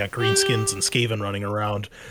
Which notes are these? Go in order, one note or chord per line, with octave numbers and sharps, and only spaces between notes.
G4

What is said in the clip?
got greenskins and Skaven running around,